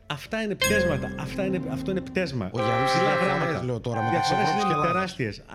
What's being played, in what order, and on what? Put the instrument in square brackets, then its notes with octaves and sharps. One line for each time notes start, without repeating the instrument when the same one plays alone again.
[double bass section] F1 C3 G3 [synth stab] C5 G#6
[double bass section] D#2 C4
[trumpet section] C4 C#4 E5 [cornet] G4 [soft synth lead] C5 [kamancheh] G5
[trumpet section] C5 F#5 G5 [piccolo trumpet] A5
[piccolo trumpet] D#6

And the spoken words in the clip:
Αυτά είναι πτέσματα. Αυτά είναι, αυτό είναι πτέσμα. Ο, για να δούμε τις Ψηλά διαφορές, γράμματα. λέω τώρα, μεταξύ Διαφορές Ευρώπης είναι και Ελλάδας. τεράστιες.